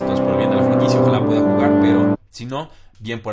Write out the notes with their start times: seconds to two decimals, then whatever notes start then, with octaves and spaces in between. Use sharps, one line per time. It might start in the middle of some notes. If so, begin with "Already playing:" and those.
Already playing: G2 C3 E3 G3 C4
0.53 B2
1.14 D2 A2 D3 G3 D4
1.45 G2
1.76 G2